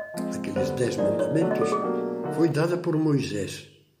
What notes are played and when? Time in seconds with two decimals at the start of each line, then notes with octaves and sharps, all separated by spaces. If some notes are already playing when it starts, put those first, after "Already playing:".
Already playing: D#5
0.14 F3 G#3 C4
0.56 D3 G3 B3 C5
0.98 F3 A#3 D#4 G#4 D5
1.20 C#5
1.40 B2 F#3 A3 D4 F#4
1.51 D#5
1.61 A4
1.72 G#4
1.82 B2 F#3 A#3 D4 G4
2.24 D3 F#3 A#3 D#4 F#4